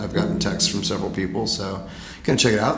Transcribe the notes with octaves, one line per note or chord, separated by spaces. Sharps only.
E3 F3 G#3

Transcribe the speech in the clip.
I've gotten texts from several people, so gonna check it out.